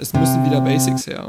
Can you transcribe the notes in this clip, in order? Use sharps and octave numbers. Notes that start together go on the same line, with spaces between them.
C3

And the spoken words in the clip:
es müssen wieder Basics her.